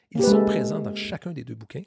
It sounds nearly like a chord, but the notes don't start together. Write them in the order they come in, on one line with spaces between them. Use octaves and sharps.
A#3 G4 B4 G#3 A4